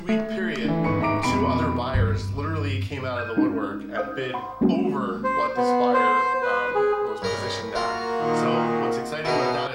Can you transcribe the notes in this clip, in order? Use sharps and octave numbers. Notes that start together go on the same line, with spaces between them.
A3
D3 E3
G#1 G#2 B4 C#6 C#7
G#2 E5 A#5 D6 D7
F2 B2 B5 D7
G2
F6 G6 D#7
G#3 C#4 D#4
C5 F5 D#6 F6 G6
F#5 B5 C6
F#3 G#3 A#3 C#4 F#4
C5
B3
C5
B4
G#4
G2 A#4 C#5 D#5 B5
A#3 F4 F#4 A#4
A#2 D#3
B2 E4 G#4 A#4 D#6